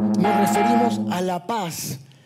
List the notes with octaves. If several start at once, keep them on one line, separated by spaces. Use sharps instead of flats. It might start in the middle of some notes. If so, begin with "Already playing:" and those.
Already playing: A2 G#3
F5 G#5
F5 G#5